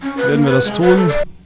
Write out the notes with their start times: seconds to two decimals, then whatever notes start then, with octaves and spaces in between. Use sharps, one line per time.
0.02 C#4
0.17 B4
0.30 A#3
0.46 B4
0.64 G#3
0.82 B4
0.97 A4
1.09 D5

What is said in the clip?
werden wir das tun,